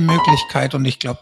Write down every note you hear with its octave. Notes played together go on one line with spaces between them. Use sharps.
C6
B5
A#5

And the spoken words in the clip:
Möglichkeit und ich glaube,